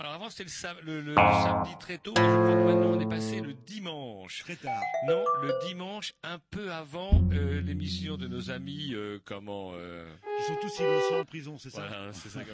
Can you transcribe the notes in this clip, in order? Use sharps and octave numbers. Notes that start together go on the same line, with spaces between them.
F2 G#2
A2 F3
G5
F#5
E5
B4
D6
C5
F2 F#3
G#4
G4 B4